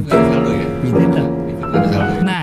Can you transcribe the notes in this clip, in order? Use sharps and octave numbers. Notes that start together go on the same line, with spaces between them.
E2 C#3 F3 A#3 C#4 E5 E6
E2 C#3 F3 A#3 C#4
E6
A#1 G#2 E3 G#3 F5 F6
F#5 F#6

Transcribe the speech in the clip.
nggak Pinter. ada saldo ya? Pinter. Pinter. Di flip nggak ada saldo ya? Nah,